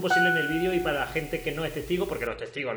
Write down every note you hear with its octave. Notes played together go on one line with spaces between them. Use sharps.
F#5 F#6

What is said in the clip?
posible en el vídeo y para la gente que no es testigo, porque los testigos